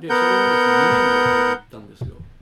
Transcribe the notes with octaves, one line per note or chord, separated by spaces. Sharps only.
B3 A#4 F#5 G6